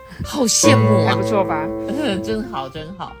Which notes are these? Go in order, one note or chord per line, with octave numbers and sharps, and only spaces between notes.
A2 B4 C#5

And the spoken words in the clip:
好羡慕啊，还不错吧？真好，真好。